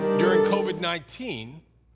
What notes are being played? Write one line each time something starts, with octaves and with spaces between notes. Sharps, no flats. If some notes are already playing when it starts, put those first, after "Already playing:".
Already playing: D#3 G3 D4
A4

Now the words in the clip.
during COVID 19,